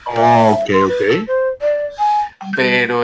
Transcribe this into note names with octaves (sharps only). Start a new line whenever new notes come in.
E5
C6
B4
A4
C5
D5
G#5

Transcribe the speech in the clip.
Oh, ok, ok. Pero